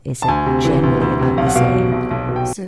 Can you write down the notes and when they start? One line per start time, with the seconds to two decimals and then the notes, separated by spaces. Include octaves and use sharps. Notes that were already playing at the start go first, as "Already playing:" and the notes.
0.22 A5
0.28 D2 G#5
0.46 C3
0.65 E3
0.83 D2
1.01 D2
1.19 C3
1.37 B1 F5
1.47 F#5
1.55 B2 F5
1.74 F#3
1.92 B1
2.11 B1
2.29 B2
2.36 G5